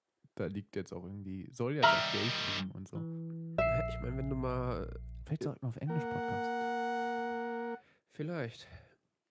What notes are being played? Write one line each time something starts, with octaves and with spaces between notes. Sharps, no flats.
D#3 G3 E5 A#5 F6
E3
A#1 E5 C7
A#3 A#4 F#5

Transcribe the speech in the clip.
da liegt jetzt auch irgendwie, soll jetzt auch Geld liegen und so. Naja, Ich meine, wenn du mal Vielleicht sollten wir auf Englisch Podcast. Vielleicht.